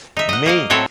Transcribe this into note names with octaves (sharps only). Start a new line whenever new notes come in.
D#4 E5
D#5 F#5
A#3 D#5 F5
A2 F#3 C4 A4 C#5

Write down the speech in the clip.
Mais